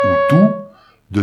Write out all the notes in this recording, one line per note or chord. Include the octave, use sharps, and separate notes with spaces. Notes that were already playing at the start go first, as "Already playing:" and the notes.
Already playing: C#5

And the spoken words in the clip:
où tout, de